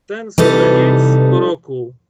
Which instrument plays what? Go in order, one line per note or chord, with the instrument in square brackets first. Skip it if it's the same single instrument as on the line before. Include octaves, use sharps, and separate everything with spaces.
[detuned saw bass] C3 [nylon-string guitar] E3 [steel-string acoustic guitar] G3 D#4 A4